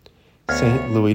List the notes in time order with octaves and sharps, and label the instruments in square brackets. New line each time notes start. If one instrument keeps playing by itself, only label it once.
[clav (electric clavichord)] D2 [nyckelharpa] B3 C#5 [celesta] F5 F6 G#6